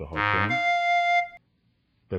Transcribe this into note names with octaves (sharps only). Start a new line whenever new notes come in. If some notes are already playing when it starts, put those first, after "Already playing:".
G#2
F5